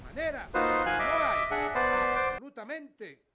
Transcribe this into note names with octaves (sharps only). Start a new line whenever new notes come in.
A#3 D#4 F4 F#4 B4 C5
F5 G#5 F#6
D#5 E5 D6
D4 G#4 E5 F#5
B3 B4 C5 D5
C5 D6